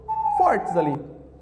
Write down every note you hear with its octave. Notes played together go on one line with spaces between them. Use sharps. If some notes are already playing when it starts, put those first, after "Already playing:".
A5
A5
G#5
G5
G5
F#5
G5
A5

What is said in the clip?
fortes ali.